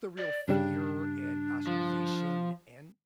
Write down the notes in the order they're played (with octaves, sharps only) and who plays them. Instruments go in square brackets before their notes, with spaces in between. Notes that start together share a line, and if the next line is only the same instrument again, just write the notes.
[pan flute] D5
[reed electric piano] G2 C#3 G3 [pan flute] D4
[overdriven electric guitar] F3